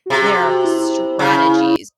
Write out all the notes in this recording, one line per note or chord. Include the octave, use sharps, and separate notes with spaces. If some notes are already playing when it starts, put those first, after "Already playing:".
F#4
C3 G#4
F#4
E4
C#3